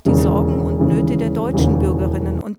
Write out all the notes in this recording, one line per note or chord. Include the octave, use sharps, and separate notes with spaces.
E1 D#2 C#3 E3
E1 D#2 C#3 E3
E1 D#2 C#3 E3